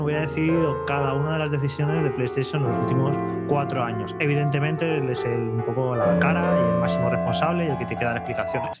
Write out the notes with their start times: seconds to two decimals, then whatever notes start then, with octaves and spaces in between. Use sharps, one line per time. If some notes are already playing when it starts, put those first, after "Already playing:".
Already playing: E2 C#3 F#3 A#3 G4
0.12 G#4 A#4
0.49 C5
0.55 A4 B4
0.97 G#4 A#4
1.81 G#4
1.88 G4
1.95 F#4 G#4
2.55 G#4
2.64 A2 F3 A3 C4 F4 G4
2.86 F#4
3.07 F4 G4
3.28 F#4
3.49 F4
3.66 F4
3.84 F4
3.90 F#4
4.32 F4
4.50 F4
4.61 F#4
4.77 A4
4.89 F#4 G#4
5.17 G4 A4
5.58 F#4 G#4
5.94 D5
6.01 F2 D3 F3 B4 C#5
6.43 C5 D5
6.85 E5 F#5
7.27 F5 G5
7.69 F#5 G#5
7.91 F#5
7.97 F5 G5
8.25 E5 F#5
8.48 B5
8.53 G#5 A#5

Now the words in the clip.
hubiera decidido cada una de las decisiones de PlayStation en los últimos cuatro años. Evidentemente, él es el, un poco la cara y el máximo responsable y el que tiene que dar explicaciones.